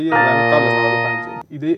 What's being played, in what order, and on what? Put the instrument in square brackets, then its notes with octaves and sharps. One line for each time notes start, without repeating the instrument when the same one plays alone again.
[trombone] A#2 [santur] A#3 A5 [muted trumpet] D#5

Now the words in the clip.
یعنی قبل از 95 ایده